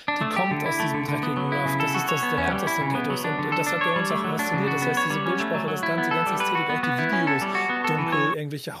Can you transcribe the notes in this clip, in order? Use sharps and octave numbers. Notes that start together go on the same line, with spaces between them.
D4
A3
G4
D3
E4
A3
D3
D3
B3
F#3
E4
C#3
A4
F#4
C#5
B3
C#4
G3
E4
C#3
B3
F#3
D4
D3
A4
D4
C#5
G3
A3
F#3
D4
C#3
F#4
B3
C#5
G3
C#4
A3
F#3
F#3
E4
B3
A4
G3
B4
F#4
B3
B3
E4
C#4
A4
G3
F#4
B3
A4
E3
C#5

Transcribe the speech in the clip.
die kommt aus diesem dreckigen Rough. Das ist das, der ja. kommt aus den Ghettos. Und das hat uns auch fasziniert. Das heißt, diese Bildsprache, das ganze, die ganze Ästhetik, auch die Videos, dunkel, irgendwelche